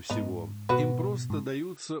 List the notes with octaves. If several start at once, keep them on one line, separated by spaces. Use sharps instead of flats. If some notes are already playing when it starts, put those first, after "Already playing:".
G#2 B3 D#4
B2 F#4 B4
G#2